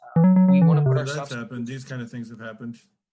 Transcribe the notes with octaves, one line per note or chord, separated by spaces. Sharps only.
E3
F#3
F#3
F#3
E3
D3
C3